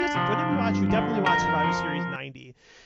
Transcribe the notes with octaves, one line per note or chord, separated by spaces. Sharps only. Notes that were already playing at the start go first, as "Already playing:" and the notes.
Already playing: D4
C3 F3
G2
D3 F3
F2 A#4
F3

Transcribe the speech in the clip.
Just, when did we watch? We definitely watched Survivor Series '90.